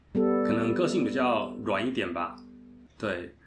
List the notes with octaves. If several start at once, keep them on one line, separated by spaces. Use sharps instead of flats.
G3 B3 A4